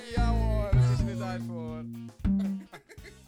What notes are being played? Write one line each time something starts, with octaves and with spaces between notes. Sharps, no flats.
A1
B2
A#2
G3